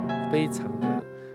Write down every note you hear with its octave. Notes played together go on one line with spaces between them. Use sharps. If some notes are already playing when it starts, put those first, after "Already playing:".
Already playing: F#2 D#3 A#3
E5 G#5
B2 G#3 B3